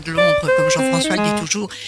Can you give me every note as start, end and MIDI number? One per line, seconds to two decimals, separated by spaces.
0.18 0.38 74
0.48 0.77 72
0.78 1.00 60
1.04 1.12 63
1.17 1.39 56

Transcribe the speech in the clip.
de l'ombre, comme Jean-François le dit toujours.